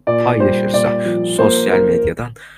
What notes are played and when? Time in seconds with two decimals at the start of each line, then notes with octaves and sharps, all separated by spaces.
0.07 A#2 D5
0.40 G3 C5
0.74 A#2 D5
1.05 F3
1.39 A#3 C5
1.71 A#3 A#4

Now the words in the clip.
paylaşırsa sosyal medyadan